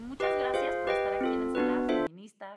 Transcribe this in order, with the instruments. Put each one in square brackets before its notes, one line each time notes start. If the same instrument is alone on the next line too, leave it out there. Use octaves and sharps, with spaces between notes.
[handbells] G4 B4 D#5 G5
F4 G#4 C5 F5
G4 B4 D#5 G5
C4 F4 A4
B3 D4 F#4 B4
D4 F4 A4 C5 E5